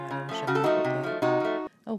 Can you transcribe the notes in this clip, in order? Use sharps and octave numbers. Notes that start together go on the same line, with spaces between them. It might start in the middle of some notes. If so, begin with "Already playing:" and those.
Already playing: C#4 F4
C#3
F3 A3
C#3 F#4
A4
F3 A3 D#4 F#4
C3
F3 A3
C3 D#4 F#4
F3 A3